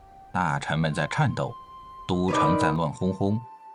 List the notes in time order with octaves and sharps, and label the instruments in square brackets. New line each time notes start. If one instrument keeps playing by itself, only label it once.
[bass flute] D#3 [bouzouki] B4 C#5 D5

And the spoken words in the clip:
大臣们在颤抖，都城在乱哄哄，